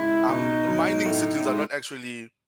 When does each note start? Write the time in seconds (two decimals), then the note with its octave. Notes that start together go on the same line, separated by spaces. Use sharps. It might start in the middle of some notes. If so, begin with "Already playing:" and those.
Already playing: C#3 G#3 E4
0.29 B2 D#4
0.67 F#3
1.06 A2
1.45 G#3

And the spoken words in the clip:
Um, mining sit-ins are not actually